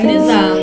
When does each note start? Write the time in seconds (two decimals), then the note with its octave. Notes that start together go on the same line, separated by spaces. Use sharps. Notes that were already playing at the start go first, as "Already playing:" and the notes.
0.05 D#4
0.29 A#4